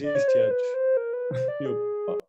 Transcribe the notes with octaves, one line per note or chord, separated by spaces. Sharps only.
D5
C#5
C5
B4
C5
A#4
B4
C5
D5
G#4